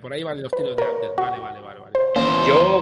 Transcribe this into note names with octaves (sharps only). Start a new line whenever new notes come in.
B4
A#4 C#5
F#4
C5
E2 C#3 A#3 C#4 C5